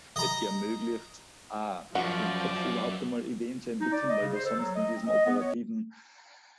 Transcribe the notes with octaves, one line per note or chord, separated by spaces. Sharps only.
D#5 A#5
F#2 F3 F#4 D5
D#4
D5
D#5
C#3
C5
A4
F#3
D#5
C4
D#5
B3
C#5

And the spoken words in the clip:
es dir ermöglicht, a, im Kopf überhaupt einmal Ideen zu entwickeln, weil du sonst in diesem operativen